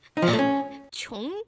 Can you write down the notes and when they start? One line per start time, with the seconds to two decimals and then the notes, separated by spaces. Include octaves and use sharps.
0.17 D#4
0.22 F3
0.28 A#2
0.33 A3
0.39 C#4